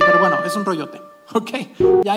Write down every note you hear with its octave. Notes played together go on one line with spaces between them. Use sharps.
D5
F#4 G4 A#4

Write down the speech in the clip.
pero bueno, es un rollote. Ok, ya